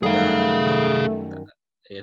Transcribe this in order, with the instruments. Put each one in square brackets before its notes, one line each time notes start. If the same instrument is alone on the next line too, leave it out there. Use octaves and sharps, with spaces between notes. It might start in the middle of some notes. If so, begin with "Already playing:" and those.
[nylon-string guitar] F#2 D#3 G3 [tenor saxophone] A3 [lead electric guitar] G#4 F5